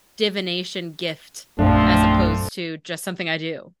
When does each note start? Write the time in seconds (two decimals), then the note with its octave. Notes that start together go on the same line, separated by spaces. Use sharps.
1.59 A#1 F#2 F3 A3 C4 D4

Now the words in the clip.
divination gift as opposed to just something I do.